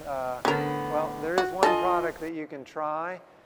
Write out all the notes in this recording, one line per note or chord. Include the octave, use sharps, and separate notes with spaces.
A2 D3 B3 C#4 A#4
F#4
F4 A4 D#5 G#5